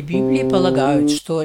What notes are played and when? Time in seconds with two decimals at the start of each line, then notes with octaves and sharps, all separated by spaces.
0.13 C3
0.87 D3